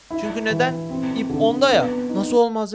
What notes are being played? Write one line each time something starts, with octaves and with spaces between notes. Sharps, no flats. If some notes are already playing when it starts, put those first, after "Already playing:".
E4
E3
C4
D3
B3
D#4